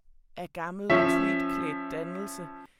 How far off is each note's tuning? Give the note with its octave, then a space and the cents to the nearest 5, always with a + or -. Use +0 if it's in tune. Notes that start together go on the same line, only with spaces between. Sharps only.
F3 +0 C#4 +0 E5 +5